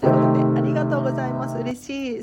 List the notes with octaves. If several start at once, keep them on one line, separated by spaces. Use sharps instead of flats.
C3 D#3 A3 C4